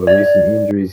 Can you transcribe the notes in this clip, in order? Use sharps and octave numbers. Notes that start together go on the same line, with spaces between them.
D5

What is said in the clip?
the recent injuries